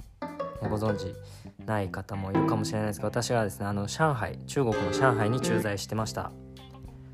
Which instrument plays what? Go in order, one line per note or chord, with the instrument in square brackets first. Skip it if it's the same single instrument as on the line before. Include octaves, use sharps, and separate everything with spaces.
[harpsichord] D4
C#5
D2
B4
[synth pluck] D#3 C4 E4
[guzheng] D4 G4 G#4 [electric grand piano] C5 G#6
[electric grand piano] D3 G4 [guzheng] E5
[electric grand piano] D#6
F3 A#3